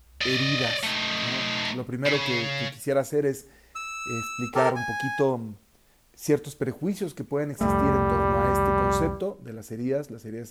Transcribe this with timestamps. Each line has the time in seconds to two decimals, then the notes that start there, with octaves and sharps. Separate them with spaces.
0.22 D5 D#5
0.83 A3 D#4
2.06 C#3
3.75 E6
4.55 C4 G4 A4 A#4
4.76 G#5
7.61 C2 F2 G3 A3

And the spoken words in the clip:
heridas. ¿no? Lo primero que, que quisiera hacer es explicar un poquito ciertos prejuicios que pueden existir en torno a este concepto de las heridas, las heridas